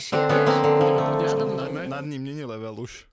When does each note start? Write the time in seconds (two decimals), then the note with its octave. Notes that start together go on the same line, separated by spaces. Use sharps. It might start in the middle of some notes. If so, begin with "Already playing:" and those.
0.12 D3 C4 D4
0.29 D3 B3 C#4
0.46 F3 A#3 C4
0.64 D3
0.81 F3
0.98 A3